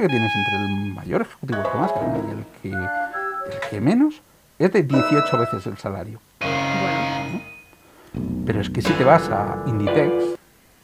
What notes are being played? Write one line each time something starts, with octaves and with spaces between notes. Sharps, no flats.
G#5
D#5 E5 C#6 F#6 G#6
B4 C5 D#5 G#5 B5 C#6
G#4 C#5 E5 G#5 B5
C#2 C3 E3 D#4 A#4 E5
E4 A#4 E5
D4 F5 F#6
G4 E6 G#6
C#5
D#4 B4 D5 E5 E6
F#1 G#2 D#3 C#4 F5 C#6 D#7
F1 B1
F#1 G2 A#2 D3 E3 G#5
F4 B4 D5